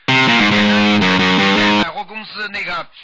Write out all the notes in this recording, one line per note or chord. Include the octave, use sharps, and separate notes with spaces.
C3
A#2
G#2
G#2
F#2
F#2
G2
G#2